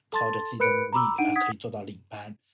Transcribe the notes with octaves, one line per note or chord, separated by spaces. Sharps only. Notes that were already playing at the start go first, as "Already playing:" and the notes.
A4 A5 C6 A6
A#4 B4 B5 F#6 C#7 D7
A#5 B5 D6 E6
D4 D#4 F#5 D7 D#7
F#5 D#6 G#6 B6